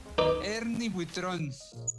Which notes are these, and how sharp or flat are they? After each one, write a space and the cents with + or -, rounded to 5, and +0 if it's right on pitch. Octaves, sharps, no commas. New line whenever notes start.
D#4 +0 B4 +0 D6 +0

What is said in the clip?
Ernie Buitrón.